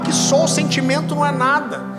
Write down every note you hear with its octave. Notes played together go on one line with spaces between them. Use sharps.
E2 B2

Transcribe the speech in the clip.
que só o sentimento não é nada.